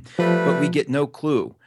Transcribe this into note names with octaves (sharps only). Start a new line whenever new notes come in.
F3 G3 A3 B4